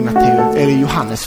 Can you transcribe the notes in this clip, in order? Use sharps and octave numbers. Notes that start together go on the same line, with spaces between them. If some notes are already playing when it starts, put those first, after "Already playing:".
Already playing: A3
F#4
A4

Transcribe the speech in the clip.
Matteus, eller Johannes